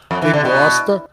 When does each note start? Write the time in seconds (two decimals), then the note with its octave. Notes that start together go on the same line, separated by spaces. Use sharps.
0.11 F2
0.22 E3
0.34 D3
0.45 B2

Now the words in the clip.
quem gosta.